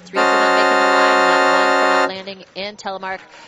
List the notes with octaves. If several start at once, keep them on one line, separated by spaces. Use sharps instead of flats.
C#4 F#4 C5 D#5 A5 F6